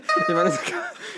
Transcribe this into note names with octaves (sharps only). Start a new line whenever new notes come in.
D#5